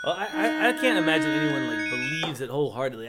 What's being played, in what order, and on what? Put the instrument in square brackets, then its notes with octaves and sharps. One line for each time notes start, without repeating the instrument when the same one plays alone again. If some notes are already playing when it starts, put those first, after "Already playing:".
Already playing: [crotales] F#6
[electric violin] D#4
[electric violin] D#4 [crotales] G#6
[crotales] G#6
F#6
G#6
G#6
C#7
D#7
E7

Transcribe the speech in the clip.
Well, I, I can't imagine anyone like believes it wholeheartedly.